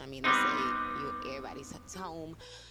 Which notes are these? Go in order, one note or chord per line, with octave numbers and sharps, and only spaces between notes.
G3 B3 C4 D#4